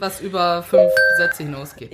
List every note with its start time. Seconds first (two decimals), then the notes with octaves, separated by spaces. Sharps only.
0.74 C5 D#5
0.97 G6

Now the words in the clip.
was über fünf Sätze hinausgeht.